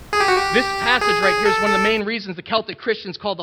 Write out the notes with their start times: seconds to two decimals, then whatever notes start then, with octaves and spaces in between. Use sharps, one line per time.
0.13 G#4
0.20 G4
0.28 F#4
0.36 G4
1.01 G#4
1.23 G#4
1.45 A4
1.67 A4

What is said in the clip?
This passage right here is one of the main reasons the Celtic Christians call the